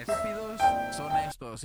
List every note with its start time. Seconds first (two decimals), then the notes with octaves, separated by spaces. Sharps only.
0.09 E5
0.60 G5
1.10 G5